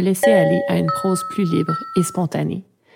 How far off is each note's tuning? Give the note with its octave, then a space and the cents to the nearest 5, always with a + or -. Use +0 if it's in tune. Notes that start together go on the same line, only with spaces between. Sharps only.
C#5 +30
E6 -30
E6 +20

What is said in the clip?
laisser aller à une prose plus libre et spontanée,